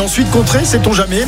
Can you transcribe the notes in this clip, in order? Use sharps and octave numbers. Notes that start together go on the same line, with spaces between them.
G#2
C3
A#2
G#2